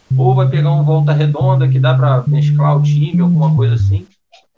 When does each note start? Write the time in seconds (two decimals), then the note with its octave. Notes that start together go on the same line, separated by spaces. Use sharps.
0.11 C3
0.54 D3
1.41 C3
2.27 D3
3.13 F3
3.35 D#3
3.57 A#2
3.79 G2